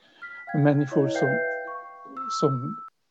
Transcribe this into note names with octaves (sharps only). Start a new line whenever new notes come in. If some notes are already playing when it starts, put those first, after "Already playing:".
F6 B6
F5 G5 G#6
E4 C#5 D#5
B4 E5 F5 G5 G6 C7
C#6
E6